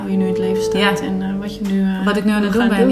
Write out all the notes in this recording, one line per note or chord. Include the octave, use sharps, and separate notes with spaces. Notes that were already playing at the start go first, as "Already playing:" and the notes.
A2 E3 A4
F#2 D3